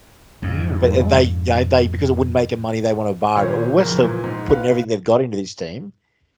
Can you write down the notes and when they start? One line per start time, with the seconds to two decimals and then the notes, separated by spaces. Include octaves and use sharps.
0.42 F2 G#2
3.36 G#1 A#2 C5 C#5
3.78 F#1 F2 A#3 A#4
3.98 A#2 E3
4.24 G#2
4.49 B4 F5